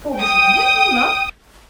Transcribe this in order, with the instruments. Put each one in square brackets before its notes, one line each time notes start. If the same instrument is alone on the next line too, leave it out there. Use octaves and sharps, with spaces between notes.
[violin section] G5 D#6